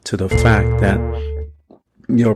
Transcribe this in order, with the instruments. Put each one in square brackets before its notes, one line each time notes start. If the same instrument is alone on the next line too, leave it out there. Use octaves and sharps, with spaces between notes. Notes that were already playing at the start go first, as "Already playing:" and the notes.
[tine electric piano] D2 A4 C7 [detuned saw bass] A#2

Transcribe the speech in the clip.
to the fact that your